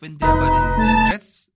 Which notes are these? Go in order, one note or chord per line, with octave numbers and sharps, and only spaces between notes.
F1 D#4 B4
A3 A5